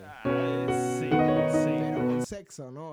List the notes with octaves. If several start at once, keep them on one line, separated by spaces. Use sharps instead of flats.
B2 B3 C#4 C#5
F#4 F#5
D#3 B3 F#5
D#5
C#5
D#4 D#5
D#4 D#5
B2 B3 F#4 F#5